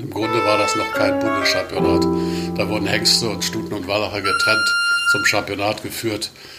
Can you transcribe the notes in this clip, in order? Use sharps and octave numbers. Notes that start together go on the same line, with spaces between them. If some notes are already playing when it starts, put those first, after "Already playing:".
A4 B4
C#4 C#5 F6
C#5 E5
G4 D#5 G6
F2 E4 G4
F6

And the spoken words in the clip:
Im Grunde war das noch kein Bundeschampionat. Da wurden Hengste und Stuten und Wallacher getrennt zum Championat geführt.